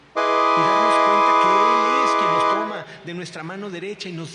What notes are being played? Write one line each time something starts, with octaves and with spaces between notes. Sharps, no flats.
E4 G#4 B4 D#5 C6 D6